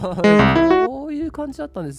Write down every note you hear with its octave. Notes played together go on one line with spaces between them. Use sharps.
G#3
C2
E4
F#4